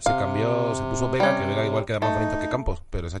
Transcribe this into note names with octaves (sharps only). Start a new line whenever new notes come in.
C3 F5
G3 C#4
A3 D#4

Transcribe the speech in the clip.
Se cambió, se puso Vega, que Vega igual queda más bonito que Campos, pero esa